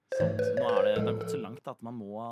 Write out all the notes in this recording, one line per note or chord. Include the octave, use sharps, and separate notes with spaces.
C5
G#2 E3 A3 C#5
B4
C#5
B4
C5
A2 F3 G#3 A4
A4